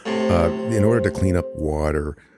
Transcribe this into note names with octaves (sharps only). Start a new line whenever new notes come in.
A2 C3 G4
C5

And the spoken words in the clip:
Uh, in order to clean up water,